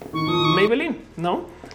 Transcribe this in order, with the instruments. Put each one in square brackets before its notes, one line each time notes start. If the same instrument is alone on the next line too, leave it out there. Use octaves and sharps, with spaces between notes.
[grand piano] D#3 [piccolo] C#6
[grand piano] F3 [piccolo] D#6
[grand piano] D#3
[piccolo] C#6